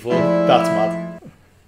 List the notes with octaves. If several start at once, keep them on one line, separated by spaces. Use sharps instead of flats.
F3 G#3 A3 E4 D5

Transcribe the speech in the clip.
for them. That's mad.